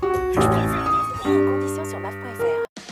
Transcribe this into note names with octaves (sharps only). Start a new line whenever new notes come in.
F#4
A1
D#6
G2
A#4